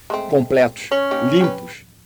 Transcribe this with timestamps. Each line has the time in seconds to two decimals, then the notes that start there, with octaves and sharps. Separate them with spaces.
0.10 G#3 A3 C4
0.91 C#4 C#5
1.11 A#3 D#4 G4
1.41 G4 G#4 B4